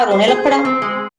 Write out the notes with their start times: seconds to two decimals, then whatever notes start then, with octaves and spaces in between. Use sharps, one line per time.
0.11 C5
0.28 G#4
0.46 C5
0.65 C4
0.82 G#3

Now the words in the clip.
और रोने लग पड़ा।